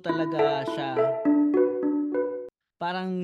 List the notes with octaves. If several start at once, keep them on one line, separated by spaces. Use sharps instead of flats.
E4
A4 E5 A5
E4
A4 E5 A5
D4
F#4 B4
D4
F#4 B4